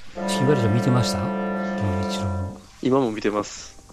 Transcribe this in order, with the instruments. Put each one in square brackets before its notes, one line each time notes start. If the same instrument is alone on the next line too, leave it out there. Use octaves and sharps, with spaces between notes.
[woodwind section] A2 D3 F3 G3